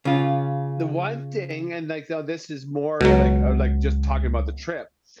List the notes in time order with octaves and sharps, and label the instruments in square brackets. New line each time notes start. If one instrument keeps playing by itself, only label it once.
[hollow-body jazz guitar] C#3 F4
[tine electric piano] C#2 [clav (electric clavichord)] B2 F#3